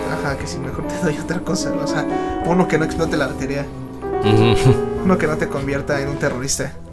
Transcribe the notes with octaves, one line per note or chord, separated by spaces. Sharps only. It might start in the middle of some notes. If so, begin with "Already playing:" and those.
Already playing: F2 G#3 D#4
F2
F3
E3 D4
G#2
G#2 D#4
C#4
D4
E3
E4
D#3 F#4
G3
C3
F2
C3
C3
E3 G4
F#4
G4
F2
A#2 G#4
A#2
G3
A#2
G#3 E4